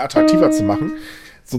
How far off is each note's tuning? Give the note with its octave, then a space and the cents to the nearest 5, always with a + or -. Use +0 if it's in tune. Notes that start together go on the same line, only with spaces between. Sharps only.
D#4 +0